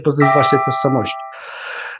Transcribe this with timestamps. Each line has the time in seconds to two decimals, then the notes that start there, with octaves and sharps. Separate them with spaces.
0.20 E5 G5 D6 E6 A#6 B6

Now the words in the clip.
pozbyć własnej tożsamości.